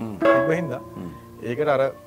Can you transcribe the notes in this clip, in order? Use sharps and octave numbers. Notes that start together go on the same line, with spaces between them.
E4 C#5